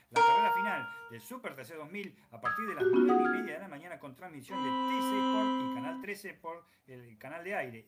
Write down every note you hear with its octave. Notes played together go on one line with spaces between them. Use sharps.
A#4
D#6 E6 G#6
D6
F#4 G4
B3 C#4 D#4 F4 F#4
G#4 F#5 D#6
F6 G#6
C4 B5